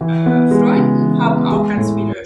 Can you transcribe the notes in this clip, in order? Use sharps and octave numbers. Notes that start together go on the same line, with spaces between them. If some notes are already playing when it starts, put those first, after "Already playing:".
E3
B3
G#3
C#3
E3
B3
G#3
A2